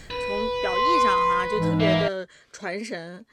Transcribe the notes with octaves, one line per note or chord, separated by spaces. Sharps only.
B4
C6
G#2 E3 G#3
A#3 E5